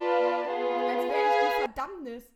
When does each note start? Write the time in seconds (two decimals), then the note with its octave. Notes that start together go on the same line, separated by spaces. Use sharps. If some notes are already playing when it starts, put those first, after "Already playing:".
Already playing: F4 B4 D5 A5
0.49 B3 F4 G#4
1.12 G#4 B4 F5 G#5